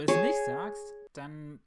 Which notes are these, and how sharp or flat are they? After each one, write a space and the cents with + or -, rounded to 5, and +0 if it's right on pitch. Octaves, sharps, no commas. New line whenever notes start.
G#4 +0 C#5 +0 A5 +0